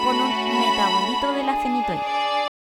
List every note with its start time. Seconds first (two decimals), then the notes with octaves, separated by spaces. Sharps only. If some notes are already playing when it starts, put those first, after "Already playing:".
Already playing: A3 C#4 F#4 A4 B5
0.49 B5
1.26 D4 G#4
2.02 D5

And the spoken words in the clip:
con un metabolito de la fenitoína.